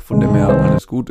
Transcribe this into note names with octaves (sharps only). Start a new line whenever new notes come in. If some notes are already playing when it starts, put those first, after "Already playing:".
C2 G#3
C2
D#3 C4